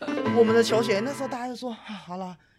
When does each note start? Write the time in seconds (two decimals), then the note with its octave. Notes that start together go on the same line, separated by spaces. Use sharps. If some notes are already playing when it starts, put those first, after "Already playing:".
0.08 D4
0.17 C4
0.25 A2 A3
0.47 A2 A3
0.69 C3